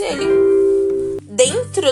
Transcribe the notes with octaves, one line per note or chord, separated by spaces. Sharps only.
A#4
G4
E4
C5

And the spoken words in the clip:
e ele dentro